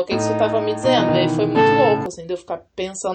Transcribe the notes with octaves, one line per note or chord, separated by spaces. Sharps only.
A2 D#4
B2 D#4
E3
B2 D#3
A2 C#3 A4